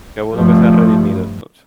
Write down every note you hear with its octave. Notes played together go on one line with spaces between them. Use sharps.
G2 F3 A3
G2